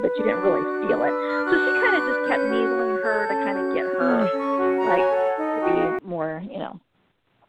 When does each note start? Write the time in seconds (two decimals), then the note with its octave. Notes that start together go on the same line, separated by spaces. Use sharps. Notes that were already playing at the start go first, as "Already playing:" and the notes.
Already playing: B4
0.16 D4
0.28 F#6
0.41 F#4
0.68 D4 F#6
0.87 F#6
0.93 B4
1.07 E6
1.19 D4
1.26 F6
1.45 F#4 F#6
1.71 D4
1.97 B4
2.24 C#4 G6
2.50 F#4
2.63 F#6
2.75 C#5
3.01 A4 G6
3.28 C#4
3.41 G6
3.54 F#4
3.80 C#5 F#6
3.99 F6
4.06 A4
4.14 D#6
4.19 E6
4.32 C#4
4.39 C#6
4.58 F#4
4.78 A#5
4.84 C#5
4.97 G#5
5.10 A4
5.17 F#5
5.37 D#4
5.62 F#4 G5
5.79 F5